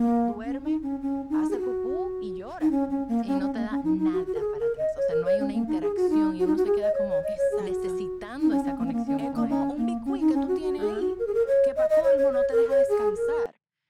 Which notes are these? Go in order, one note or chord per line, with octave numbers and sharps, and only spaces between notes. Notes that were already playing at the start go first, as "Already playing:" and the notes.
Already playing: A#3
C#4
D#4
C#4
C#4
D#4
G#4
F#4
D#4
C#4
C#4
A#3
C#4
C#4
A#3
C#4
D#4
D#4
F#4
F#4
A#4
G#4
A#4
D#5
C#5
A#4
C#5
C#4
A#3
D#4
G#4
F#4
D#4
F#4
D#4
F#4
G#4
D#5
C#5
C#5
D#5
C#5
G#4
F#4
D#4
C#4
C#4
A#3
C#4
A#3
C#4
C#4
A#3
C#4
A#3
C#4
D#4
C#4
F#4
F#4
G#4
F#4
A#4
G#4
A#4
C#5
D#5
D#5
C#5
C#5
C#5
A#4
C#5
G#4
A#4